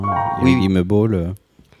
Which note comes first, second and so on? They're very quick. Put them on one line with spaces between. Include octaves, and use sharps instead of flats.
C#6 F5 G5 A#5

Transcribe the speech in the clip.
Hein. Il Oui. Gimmable, euh,